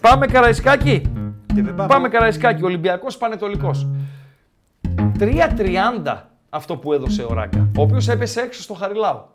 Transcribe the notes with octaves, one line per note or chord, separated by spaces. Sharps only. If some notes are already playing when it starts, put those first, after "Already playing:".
C#3
A#2
C#3
D#3
C#3
C#3
A#2
G#2
G#3
F3
D#3
F3
D#3
D#3
C#3
F2
G#2
G#2
A#2
A#3
A#3
G#3
F2
G#2
G#2